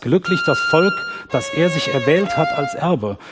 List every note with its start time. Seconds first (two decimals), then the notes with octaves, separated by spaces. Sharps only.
0.25 F6
1.30 C#5
2.26 F5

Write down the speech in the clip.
Glücklich das Volk, das er sich erwählt hat als Erbe.